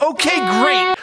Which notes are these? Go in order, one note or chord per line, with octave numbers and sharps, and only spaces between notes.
F#4